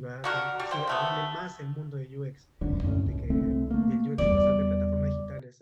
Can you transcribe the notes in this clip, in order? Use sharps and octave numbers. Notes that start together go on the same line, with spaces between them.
D3 F#4 A#4
G3
C5 G5
C3 A3 B3
F1 C#2 F#2 D3
F#2 A2 D3 C#4
C#2
C2 D3 A3 C4
A3 A#3
E2 G3 D5